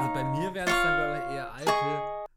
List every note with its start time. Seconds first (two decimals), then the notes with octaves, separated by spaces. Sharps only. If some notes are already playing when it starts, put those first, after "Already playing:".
Already playing: D#4 C#5 F5
0.67 F4 C#5 F5 C#6
1.67 G#4 D#5 C#6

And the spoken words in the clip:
Also bei mir wären es dann, glaube ich, eher alte